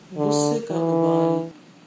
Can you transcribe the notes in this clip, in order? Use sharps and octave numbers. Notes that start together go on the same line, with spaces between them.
D3
E3